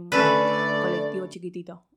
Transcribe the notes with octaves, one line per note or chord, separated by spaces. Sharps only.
D3 A3 C#4 A4 B4 D5